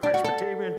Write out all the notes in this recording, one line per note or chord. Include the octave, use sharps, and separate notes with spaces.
D4
F#4
A4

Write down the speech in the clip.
Presbyterian